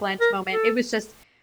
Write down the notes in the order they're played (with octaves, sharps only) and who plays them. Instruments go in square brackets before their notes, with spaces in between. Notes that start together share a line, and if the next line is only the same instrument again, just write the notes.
[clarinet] A#4
A4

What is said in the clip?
Blanche moment. It was just,